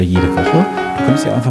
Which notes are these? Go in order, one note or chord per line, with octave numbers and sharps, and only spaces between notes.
C#3 F#3 A#4
F#4
G#4
F#4
C#4
D#4